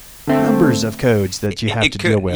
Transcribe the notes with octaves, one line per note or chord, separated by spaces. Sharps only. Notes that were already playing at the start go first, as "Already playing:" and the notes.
D3 A3 C4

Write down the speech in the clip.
numbers of codes that you have it to could- deal with.